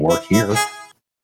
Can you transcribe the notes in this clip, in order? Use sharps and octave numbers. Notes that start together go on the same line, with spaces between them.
E4
E4
G#4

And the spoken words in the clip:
work here.